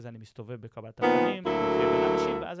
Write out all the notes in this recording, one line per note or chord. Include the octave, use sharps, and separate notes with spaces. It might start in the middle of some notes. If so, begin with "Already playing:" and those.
A#2 D#3 F3 B3
D2 F#3 A#3 E4 A4 E5